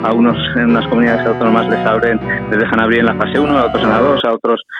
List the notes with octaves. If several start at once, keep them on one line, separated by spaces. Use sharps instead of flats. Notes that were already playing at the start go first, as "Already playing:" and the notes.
Already playing: A2 E3 G3 A#3
D#2
C#3 F3 G#3 C4
B2 E5 F#5
F#3 B3 F5
F#5
D#5 F5
C2
A#2 G3 B3
F#2
D3 F#3 A#3
C#2 F#5
F5
E5 F#5
B2 G3 C#5
D5
B4 C#5